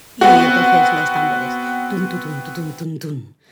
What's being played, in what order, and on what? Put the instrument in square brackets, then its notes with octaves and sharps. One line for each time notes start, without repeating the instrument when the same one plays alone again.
[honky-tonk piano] B3 C4 F#4